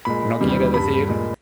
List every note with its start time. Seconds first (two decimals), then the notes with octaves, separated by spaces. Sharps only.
0.05 A#2 G#3 B5
0.40 D#2 C#3 E3 G3
0.74 G2 G3 B5
1.09 A#2 G#3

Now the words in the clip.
No quiere decir